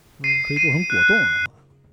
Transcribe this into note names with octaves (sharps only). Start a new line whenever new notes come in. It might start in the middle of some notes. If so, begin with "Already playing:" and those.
C7 D#7
C7 D#7
F#6